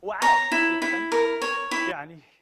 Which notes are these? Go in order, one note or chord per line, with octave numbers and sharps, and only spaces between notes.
C#5 A#5
E4
E4
A#4
C#5
E4